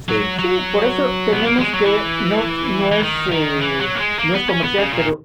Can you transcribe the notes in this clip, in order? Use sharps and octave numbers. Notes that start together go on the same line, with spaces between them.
F#3
F#3
B3
A#3
G#3
F#3
E3
E3
D#3
D#3
E3
F#3
A#3
G#3
A#3
B3
C#4
B3
C#3
A#2